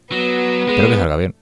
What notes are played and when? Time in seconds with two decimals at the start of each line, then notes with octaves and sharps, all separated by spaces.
0.12 F#3 B3
0.68 G#3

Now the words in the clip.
espero que salga bien.